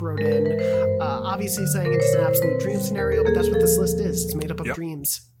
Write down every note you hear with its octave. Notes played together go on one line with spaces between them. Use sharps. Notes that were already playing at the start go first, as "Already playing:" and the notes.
Already playing: G#2
G#3 A#4
B4
A#4
E3 B4
C5
G2 C5
A#3
F#3
D3
A#2 A#4
C5
C#5
E4 C5
C5
C4 B4
G3
D#2 A#4
A4
A#3 G#4
G#4
F3 A4